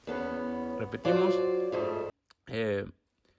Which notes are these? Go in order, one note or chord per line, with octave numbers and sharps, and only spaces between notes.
E2 B3 C#4
F#3 F4 C5 D5
F2 G#2 A3